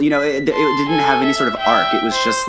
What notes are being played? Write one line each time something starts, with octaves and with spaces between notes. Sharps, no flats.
B6
A5 C6
A4 G#5
E5
E5 G5
C5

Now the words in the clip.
You know, it, it didn't have any sort of arc. It was just